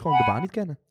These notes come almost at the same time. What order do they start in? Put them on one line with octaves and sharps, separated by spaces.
B5 F#5 G#5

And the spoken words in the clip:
gewoon de baan niet kennen.